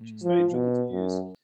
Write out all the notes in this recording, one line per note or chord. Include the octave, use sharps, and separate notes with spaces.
F3
B2
F#2